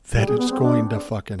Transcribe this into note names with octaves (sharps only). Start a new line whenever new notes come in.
G3
G#4
B3
C4
D4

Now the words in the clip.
that it's going to fucking